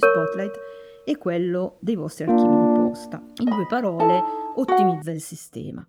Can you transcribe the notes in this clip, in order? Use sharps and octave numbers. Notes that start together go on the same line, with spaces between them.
A#4 C#5 C#6
A#3 D4 F4
D#5 B5
D#4 E4 A4 A5
F#4 F#5